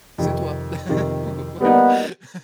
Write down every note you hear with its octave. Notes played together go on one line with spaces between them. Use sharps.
F2 C3 D#3
F2 C3 D#3
G3 A#3 B3 D#4